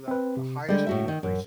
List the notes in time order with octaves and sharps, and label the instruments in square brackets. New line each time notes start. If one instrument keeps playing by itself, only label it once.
[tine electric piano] C4 B4
C3
[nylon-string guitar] D3 G3 [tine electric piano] G#3
[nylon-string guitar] A2 F#4 E5
D#3
[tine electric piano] A1 [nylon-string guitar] F#2